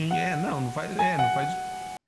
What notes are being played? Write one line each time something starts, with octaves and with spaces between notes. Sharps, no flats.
F#5
G#5
F#5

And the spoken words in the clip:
Sim, é, não, não faz, é, não faz,